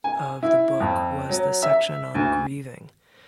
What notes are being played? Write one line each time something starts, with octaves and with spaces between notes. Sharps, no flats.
G#5
E4
F2
F#3
E5
D2